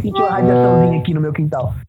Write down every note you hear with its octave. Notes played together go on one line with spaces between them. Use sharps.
G4
B2